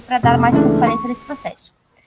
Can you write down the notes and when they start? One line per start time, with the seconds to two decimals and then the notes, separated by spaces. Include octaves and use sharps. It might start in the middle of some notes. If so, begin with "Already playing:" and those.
0.23 F1
0.52 C#2 E3 A3 D4
0.87 C#6